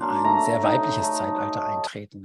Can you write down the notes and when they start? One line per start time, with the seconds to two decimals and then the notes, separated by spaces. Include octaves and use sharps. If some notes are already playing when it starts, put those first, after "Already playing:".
Already playing: F#3 A#3 D4 C6
0.24 A3 A#5
0.63 D#4
1.02 A3